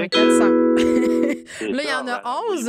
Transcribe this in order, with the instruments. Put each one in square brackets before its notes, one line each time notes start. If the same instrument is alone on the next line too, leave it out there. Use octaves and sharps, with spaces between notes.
[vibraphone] B3 E4 F#4 G#4 B4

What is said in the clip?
Oui, 400. Là, il y en a 11.